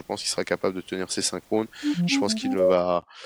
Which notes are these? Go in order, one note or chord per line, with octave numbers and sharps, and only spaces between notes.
D4
F3
C#4
A3
C4
C#5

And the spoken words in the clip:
pense qu'il sera capable de tenir ses synchrones. Je pense qu'il va